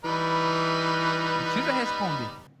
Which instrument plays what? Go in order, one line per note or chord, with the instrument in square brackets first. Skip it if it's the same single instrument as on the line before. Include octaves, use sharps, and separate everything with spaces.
[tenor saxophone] E3 [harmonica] G3 D#4 B4